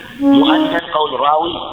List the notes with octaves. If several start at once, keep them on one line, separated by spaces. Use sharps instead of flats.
C#4
D#4